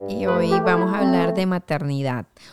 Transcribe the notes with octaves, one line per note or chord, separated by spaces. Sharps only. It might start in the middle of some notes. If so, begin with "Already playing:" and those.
Already playing: G2
A3 B4
G4
A3
E4
A3 C4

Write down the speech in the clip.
Y hoy vamos a hablar de maternidad.